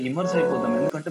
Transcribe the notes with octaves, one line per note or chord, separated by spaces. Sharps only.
D2 D3 F#3 C#5
B4
C#5